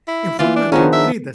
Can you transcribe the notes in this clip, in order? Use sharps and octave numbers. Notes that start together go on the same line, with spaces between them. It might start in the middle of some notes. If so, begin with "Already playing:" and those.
E4
E3 F4 D5
D4
D#3 F3 B3 C#4 D4 G#4 A#5
E5